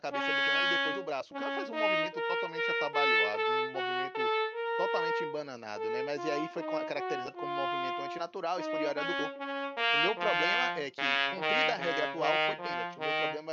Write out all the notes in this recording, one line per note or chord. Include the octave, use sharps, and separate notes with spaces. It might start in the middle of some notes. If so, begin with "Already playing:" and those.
C#4
C#4
D#4
A#4
A#4
A4
A4
F#4
A4
A#4
A4
F4
D#4
F#4
F4
D#4
C#4
C#4
A#3
F3
C#3
D#3
C#3
D#3
F3
D#3